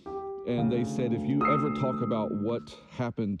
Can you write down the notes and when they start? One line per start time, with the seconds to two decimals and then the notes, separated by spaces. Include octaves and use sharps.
0.06 G4
0.58 D2 C#3
1.41 D#6 E6 C7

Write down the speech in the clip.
And they said, if you ever talk about what happened